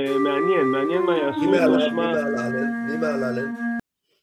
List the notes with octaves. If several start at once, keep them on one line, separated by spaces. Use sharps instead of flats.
G4
F4
D#4
D4
C4
A#3
A#3